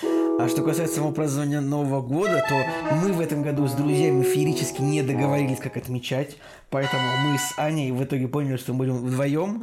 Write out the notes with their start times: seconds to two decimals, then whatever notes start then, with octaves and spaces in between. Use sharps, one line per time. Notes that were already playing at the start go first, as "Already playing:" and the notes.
0.03 E4 F#4 G#4 B4
2.24 E5
2.44 A5
2.65 E3
2.84 D#4
3.26 D4
3.56 C#3
3.88 F#4
4.41 E2
4.74 G4
5.11 G#2
6.82 F#5 B5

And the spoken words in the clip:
А что касается самого празднования Нового года, то мы в этом году с друзьями феерически не договорились, как отмечать. Поэтому мы с Аней в итоге поняли, что мы будем вдвоем.